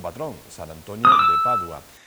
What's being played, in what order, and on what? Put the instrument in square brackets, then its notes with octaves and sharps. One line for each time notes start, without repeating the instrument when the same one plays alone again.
[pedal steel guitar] D#6
D6
E6